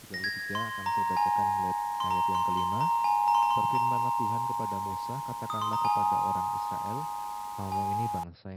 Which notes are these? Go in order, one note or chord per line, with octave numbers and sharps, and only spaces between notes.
A#6
G#6
C6
A#5
G#5
C6
A#5
C6
C6
A#5
G#5
A#5
C6
A#5
C6
A#5
D#6
C6
A#5
G#5
G#5